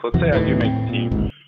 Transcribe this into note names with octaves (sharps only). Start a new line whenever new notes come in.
E2 C3 E3 F#3
D2 A2 D#3 E3
A2 C4
A#2
G1 C#2 G#2